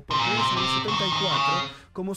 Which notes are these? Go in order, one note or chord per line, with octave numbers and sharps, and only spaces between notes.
C3
A#2
C3
C3
C#3
D#3
D#3
C#3